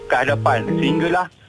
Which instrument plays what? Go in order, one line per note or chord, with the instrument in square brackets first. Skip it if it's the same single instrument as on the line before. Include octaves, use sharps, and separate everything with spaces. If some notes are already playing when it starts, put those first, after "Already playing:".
Already playing: [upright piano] G#4 A#4
[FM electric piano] A2
[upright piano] G#4 A#4
[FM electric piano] E3 G3 [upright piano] G#4 A#4
[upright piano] A4 B4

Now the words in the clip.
kehadapan sehinggalah